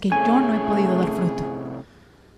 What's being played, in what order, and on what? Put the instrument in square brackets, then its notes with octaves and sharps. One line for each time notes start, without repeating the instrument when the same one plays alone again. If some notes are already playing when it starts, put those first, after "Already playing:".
[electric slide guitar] A2 C3 C#4 [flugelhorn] A3 [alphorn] G#4 [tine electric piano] G#5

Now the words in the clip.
que yo no he podido dar fruto.